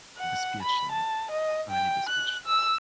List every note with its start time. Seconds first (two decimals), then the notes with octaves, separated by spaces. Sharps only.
0.18 F#5
0.63 B5
0.92 A5
1.32 D#5
1.71 G5
2.10 F#6
2.46 E6